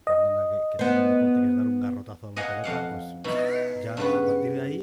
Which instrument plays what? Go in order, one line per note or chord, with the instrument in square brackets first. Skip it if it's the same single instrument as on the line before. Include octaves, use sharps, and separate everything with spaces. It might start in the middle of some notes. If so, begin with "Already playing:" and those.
[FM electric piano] D#5
[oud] B3 C5
[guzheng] D#5 F5 F#5 G#5 A#5
F2 F5 F#5
B2 D#4 E4
G2 C#3 B3 B4